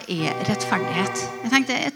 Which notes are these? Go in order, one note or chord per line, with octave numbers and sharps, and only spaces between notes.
B2 G4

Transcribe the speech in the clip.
er rettferdighet? Jeg tenkte, jeg